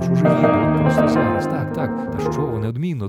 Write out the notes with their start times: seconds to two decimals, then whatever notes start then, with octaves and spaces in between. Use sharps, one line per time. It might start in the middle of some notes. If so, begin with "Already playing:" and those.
Already playing: F2 C3 F3
0.25 A#3 D#4
0.43 A#3 D#4
0.62 D#2 D#3
0.74 A#3
0.86 C4
0.98 A#3 D#4
1.16 C4 F4
1.34 G#2 D#3 C4
1.52 C4
1.70 A#3
1.80 C4
1.89 A#3
1.98 C4
2.07 D#2 D#3 A#3
2.18 G#4
2.25 F4 A#4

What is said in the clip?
ж, уже їду, от просто зараз. Так, так. Та що ви неодмінно,